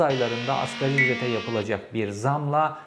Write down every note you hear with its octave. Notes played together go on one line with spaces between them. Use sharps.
A#3 B5
B6 C#7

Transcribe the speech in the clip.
aylarında asgari ücrete yapılacak bir zamla,